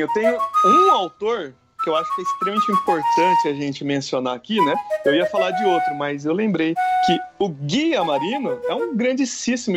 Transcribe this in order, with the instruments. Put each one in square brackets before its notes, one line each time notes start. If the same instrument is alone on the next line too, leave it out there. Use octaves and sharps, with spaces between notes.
[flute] A#5
E5
C#6
D#6
E6
D#6
C#6
C#6
E6
D#6
C#6
G#5
A#5
B5
G#5
D#5
C#5
D#5
E5
F#5
F#5
G#5
G#5
A#5
G#5
B4
B4
A#4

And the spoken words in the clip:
eu tenho um autor que eu acho que é extremamente importante a gente mencionar aqui, né? Eu ia falar de outro, mas eu lembrei que o Gui Amarino é um grandíssimo